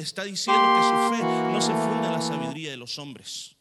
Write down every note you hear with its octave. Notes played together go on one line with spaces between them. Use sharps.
A#3 G4 C6
E3 F#4
A3